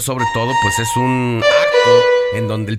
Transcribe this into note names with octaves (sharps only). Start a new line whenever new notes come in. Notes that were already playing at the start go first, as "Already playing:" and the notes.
A#5
A#5
D5
B4